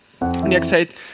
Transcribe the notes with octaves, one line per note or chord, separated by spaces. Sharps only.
F2 F#5
E3 E5